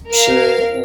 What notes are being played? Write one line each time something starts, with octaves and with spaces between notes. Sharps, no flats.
A#4 F5